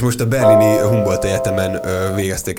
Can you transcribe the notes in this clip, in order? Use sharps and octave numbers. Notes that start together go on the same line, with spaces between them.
D#4 G4 C5 E5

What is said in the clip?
most a berlini Humboldt Egyetemen ö, végezték